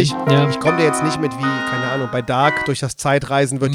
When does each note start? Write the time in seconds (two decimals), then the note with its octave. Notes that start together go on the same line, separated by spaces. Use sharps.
0.08 G#2 D#3 F3 C4
0.27 E4 A#4 E5 C6
0.66 E4 F#4 D#5 D#6 A6 D7
1.43 G#3 A#4 D#6 F#6
2.43 D#4 F#4 B5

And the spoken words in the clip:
nicht, Ja. Ich komme dir jetzt nicht mit wie, keine Ahnung, bei Dark durch das Zeitreisen wird